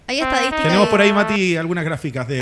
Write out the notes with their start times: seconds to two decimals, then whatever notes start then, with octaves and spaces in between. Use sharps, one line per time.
0.22 C4
0.52 D#4
0.81 A3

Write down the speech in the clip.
Hay estadísticas. Tenemos por ahí, Mati, algunas gráficas de...